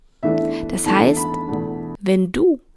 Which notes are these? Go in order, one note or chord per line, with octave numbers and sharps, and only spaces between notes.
E2 E3 A3 D4 E5
E2 E3 A3 D4 A5
B5
E2 B2 A3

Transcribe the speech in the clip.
Das heißt, wenn du